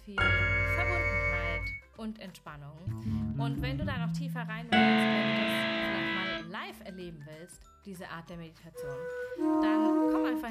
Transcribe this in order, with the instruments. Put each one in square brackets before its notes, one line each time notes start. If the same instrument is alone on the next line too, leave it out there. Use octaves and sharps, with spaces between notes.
[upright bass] G#1 F#2 [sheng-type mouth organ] A#4 C5 D5 [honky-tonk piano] F6 G#6 [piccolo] C#7
[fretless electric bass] A2
D2 G#2 A3
C#3
B1 C#3 D4
D1 A#1 G2 F#3
E3
[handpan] A3 [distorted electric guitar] E4 C5 [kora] F#5
[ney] B4
[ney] D#4 [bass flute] F4
[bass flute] B4